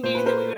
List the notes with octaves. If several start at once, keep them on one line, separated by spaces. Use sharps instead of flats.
A#2 C5
B4
A#4 C5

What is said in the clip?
knew that we would